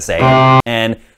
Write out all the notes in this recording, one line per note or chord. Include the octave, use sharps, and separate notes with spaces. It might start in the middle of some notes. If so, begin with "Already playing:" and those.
C3